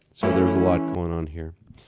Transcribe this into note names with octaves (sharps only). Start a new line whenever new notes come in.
E3 A3 C#4 E4